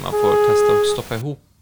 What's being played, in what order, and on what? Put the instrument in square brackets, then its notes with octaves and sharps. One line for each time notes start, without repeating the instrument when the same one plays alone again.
[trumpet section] G#4